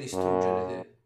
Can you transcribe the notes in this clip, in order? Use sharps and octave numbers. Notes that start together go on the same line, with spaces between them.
F#2